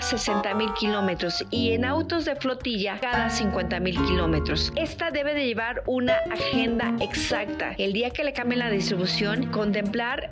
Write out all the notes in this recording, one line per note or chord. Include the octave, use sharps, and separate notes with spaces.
B4 F#5 G5 D6
E4 F4 G#4 C#5 G#5 A5
G4 A4 A#4
F#5 G#5 C#6
F5 F6
F#2
D2 A3 A#3 F5 F#5 A5 A#6
G#1 D#2 A3 C#4 F4 G#4
E5
F4
C#5
C4
A4
A#3
G#5
D#4
D5
D#4
E3 A#3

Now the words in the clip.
60 mil kilómetros y en autos de flotilla cada 50 mil kilómetros. Esta debe de llevar una agenda exacta. El día que le cambien la distribución, contemplar